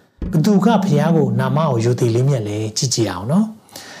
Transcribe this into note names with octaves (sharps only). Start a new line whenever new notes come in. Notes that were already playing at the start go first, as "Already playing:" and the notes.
F#3 G#3